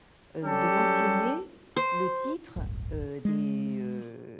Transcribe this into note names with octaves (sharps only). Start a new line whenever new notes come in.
F#3 G3 C#4 G4 A4
C5
D1 G1
G#3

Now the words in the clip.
euh, de mentionner le titre des